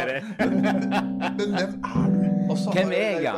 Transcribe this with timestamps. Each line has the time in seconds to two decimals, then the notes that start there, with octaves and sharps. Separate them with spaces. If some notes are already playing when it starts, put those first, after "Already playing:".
0.39 G3 A#3 C4 C#4
1.95 D#3 F3 G3 B3